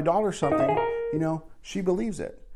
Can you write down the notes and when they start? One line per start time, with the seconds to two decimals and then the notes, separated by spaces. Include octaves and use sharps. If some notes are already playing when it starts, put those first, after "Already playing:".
0.43 A#4
0.52 D#4
0.60 E5
0.69 G#4
0.77 A#4